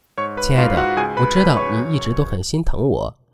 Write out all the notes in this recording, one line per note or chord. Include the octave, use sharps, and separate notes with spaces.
G#2 C#5 C#6
B4 B5
G#2 F4 F5
F#4 F#5
C#2 G#4 G#5
B4 B5
C#2 B4 B5
C#5 C#6
F#2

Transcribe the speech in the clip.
：“亲爱的，我知道你一直都很心疼我。”